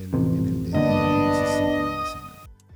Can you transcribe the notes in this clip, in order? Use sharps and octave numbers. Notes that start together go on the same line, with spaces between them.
A1 F2 C3
G2 D3 A#3 B3 D4 D#5